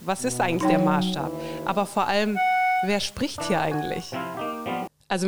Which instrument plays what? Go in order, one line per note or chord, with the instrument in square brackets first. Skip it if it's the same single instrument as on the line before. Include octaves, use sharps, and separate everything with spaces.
[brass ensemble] B2
[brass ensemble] F#3 [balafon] D#4 C#5 G5
[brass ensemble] D#2 E3
[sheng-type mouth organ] F#5
[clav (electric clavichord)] E3 D4
F#4 G#5
C3 F3 C4 E4 F4
A#3 D#4 G4
F3 G3 B3 F4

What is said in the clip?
Was ist eigentlich der Maßstab? Aber vor allem, wer spricht hier eigentlich? Also